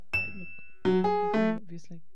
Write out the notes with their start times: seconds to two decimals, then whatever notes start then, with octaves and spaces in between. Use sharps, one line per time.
0.13 E7
0.85 F#3
1.04 G#4
1.34 A3